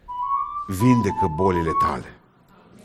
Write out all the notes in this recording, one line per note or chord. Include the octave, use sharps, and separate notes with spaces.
B5
C#6
D6
B5
A5
B5
C#6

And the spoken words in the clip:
vindecă bolile tale.